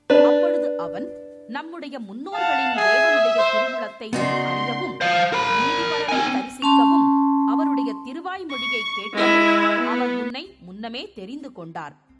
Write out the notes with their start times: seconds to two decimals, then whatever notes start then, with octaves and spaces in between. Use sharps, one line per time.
0.10 D4 B4
2.34 F5 F#5 A5
2.76 G#4 E5
3.38 C5
4.13 C#3 B3 D#4 F#4 A#4 D5 C6
5.01 C5 F5
5.33 A#4 B5
6.09 C4 G#5
6.62 C#4 A5 C6
8.50 C#6
9.13 G#3 E4
9.79 B3